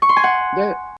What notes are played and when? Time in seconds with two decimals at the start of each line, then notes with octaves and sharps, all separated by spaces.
0.02 C#6
0.09 C6
0.16 G#5
0.24 F#5